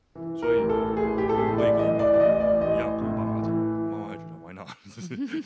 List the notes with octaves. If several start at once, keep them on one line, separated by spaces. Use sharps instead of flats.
E3
A#4
A1
A4
A1 G#4
G4
A4
A2 G#4
D5
E3 D#5
D5
D5
A1 D#5
D5
A1 D#5
A2
E3